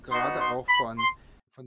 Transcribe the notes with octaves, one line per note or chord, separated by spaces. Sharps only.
B3 D#4 F#4 C6
C6
B5
C6